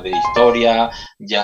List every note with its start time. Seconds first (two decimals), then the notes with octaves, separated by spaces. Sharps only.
0.13 G#5
0.25 C6
0.36 D5